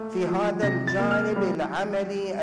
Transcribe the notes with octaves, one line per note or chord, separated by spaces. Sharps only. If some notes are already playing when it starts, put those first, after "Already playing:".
Already playing: A3
F3
C3 A#6
A6
A#3
F6
G3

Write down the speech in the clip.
في هذا الجانب العملي